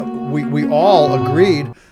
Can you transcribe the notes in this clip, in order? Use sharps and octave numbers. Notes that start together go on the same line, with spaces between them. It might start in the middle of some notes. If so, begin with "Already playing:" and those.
Already playing: A3 A#3 F#4
A#3
C#4
C4 F#4
A#3
C3
A2
A#2